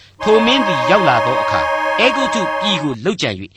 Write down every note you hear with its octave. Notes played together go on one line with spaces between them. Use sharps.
D#4 C#5 G#5 C6